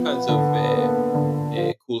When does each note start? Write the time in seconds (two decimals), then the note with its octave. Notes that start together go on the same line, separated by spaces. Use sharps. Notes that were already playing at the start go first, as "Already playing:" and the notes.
Already playing: F3 B3
0.29 D3
0.72 A#3
1.15 D3
1.57 F3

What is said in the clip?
kinds of uh, cool